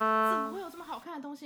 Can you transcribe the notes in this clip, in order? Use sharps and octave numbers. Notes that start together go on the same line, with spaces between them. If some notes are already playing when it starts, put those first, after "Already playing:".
Already playing: A3